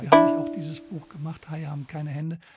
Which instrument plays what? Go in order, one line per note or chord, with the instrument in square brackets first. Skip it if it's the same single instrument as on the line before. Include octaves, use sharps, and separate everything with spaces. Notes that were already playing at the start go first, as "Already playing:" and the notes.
[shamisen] D4 E4